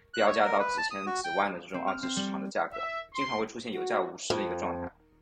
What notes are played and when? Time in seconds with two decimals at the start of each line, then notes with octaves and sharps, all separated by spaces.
0.14 F#6
0.26 C#5
0.45 A#4
0.59 B4
0.78 A5
0.91 D#6
1.06 F#4
1.24 G5
1.74 C4
1.88 F6
2.03 C4
2.16 G3
2.72 E5
3.13 C6
3.73 F#4
4.30 F2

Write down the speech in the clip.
标价到几千几万的这种二级市场的价格，经常会出现有价无市的一个状态。